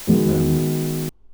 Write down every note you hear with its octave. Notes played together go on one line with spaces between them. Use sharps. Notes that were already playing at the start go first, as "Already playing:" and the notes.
D#3 G#3 B3 F#4